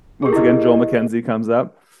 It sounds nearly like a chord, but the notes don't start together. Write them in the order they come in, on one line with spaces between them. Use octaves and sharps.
G#4 G4 A#4 E4 D#5